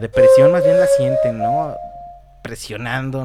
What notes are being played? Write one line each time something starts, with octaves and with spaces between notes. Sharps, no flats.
C5
C#5
D#5
F5